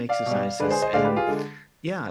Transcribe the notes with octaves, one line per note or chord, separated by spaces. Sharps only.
D5 F5
B2
G3
D3 G#3 B4 D5
G#4 C5
C5 D#5
D3 G#3 D5 F5
G4 B4
F4 G#4
D3 G#3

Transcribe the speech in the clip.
exercises. And yeah,